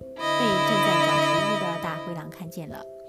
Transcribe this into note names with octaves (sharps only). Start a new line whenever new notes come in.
D3 E4 D#5